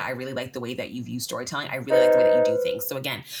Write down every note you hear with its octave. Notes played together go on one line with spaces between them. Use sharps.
D#4 B4 C5